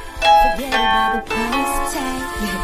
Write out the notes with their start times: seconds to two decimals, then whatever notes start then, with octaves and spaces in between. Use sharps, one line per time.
0.22 E5 G#5
0.72 A3 G5
1.30 A4
1.52 C#4